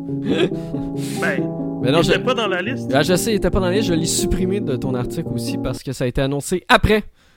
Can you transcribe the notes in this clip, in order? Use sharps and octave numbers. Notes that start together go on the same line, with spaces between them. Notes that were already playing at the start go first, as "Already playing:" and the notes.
Already playing: E3 C#4
C#3
G3
E3
C#4
C#3
G3
E3
C#4
C#3
G3
G3
F4
A#2
C#4
G3
F4
A#2
C#4
G3
F4
A#2
C#4
G3
F4
A#2
C#4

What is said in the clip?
ben, mais non, il pas dans la liste. Ah, je sais, il était pas dans la liste. Je l'ai supprimé de ton article aussi parce que ça a été annoncé après